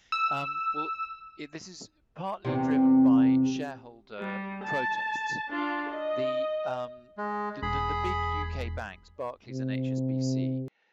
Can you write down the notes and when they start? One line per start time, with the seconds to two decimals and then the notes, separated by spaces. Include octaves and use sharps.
0.12 E6
2.45 E2 C3
4.19 G3
4.63 A5
5.49 D4 F4
5.90 D#5
7.17 G#3
7.62 E1 G#4 B5
9.50 C3